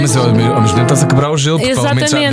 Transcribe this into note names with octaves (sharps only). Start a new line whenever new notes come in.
C3 E3 A4
G#4
C3 E3 F4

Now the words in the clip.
Mas ao mesmo ao mesmo tempo estás a quebrar o gelo, porque provavelmente já Exatamente.